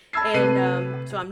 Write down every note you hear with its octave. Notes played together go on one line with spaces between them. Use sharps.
A5 B5 E6 G#6 C7
C3 A3 B4 C7 D#7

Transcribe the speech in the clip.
And um, so I'm